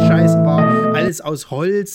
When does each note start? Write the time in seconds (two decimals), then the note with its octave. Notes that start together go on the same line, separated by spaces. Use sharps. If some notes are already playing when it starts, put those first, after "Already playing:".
Already playing: A2 E3 A3 E5
0.58 B2 A3 D#5